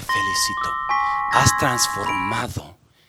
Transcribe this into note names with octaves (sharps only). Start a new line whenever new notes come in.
C6 A#6 G7
D6 E6
G#5 C#6 B6
C6 E6 G#6 A#6
B5 D7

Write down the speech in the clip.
felicito, has transformado